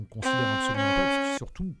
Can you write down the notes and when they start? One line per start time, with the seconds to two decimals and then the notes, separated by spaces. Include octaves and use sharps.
0.23 C4
0.77 C#4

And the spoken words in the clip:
ne considère absolument pas, et puis qui surtout